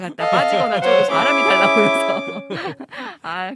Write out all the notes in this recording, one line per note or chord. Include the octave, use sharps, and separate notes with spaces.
A4 D#5 F5
F#3 C5 C#5 F#5
C#4 E4 G#4 E5 D6